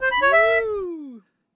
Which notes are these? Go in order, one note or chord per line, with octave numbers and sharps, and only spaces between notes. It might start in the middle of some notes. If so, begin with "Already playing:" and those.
C5
B5
C#5
E5